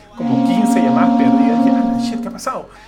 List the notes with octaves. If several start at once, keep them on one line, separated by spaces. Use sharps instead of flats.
A#3 C4 C#4